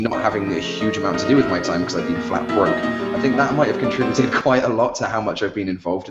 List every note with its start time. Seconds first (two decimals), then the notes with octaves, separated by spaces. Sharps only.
0.13 C4 D#4 D#5
0.29 F3
0.47 C#3
0.64 A3
0.81 A3 D#4 D#5
0.97 D#3
1.14 G2 D#4 D#5
1.25 D#4 D#5
1.31 F#3
1.37 E4 E5
1.48 C#3 D#4 D#5
1.64 F#3 D#4 D#5
1.82 C#3
1.98 A#3
2.15 E2
2.33 B2
2.49 E2 E4 E5
2.66 F#3 D#4 D#5
2.83 A#2 D#4 D#5
3.00 G3
3.16 A#2
3.33 B3
3.50 B2
3.67 G3
3.84 B2 D4 D5
4.01 B3 C4 C5
4.18 A#3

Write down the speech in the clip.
not having a huge amount to do with my time because I've been flat broke. I think that might have contributed quite a lot to how much I've been involved